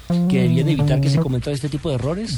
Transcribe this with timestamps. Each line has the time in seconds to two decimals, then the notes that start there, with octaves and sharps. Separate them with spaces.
0.10 F3
0.27 F#3
0.45 E3
0.62 D3
0.79 D3
0.96 C#3
1.17 E3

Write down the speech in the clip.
que debían evitar que se cometan este tipo de errores?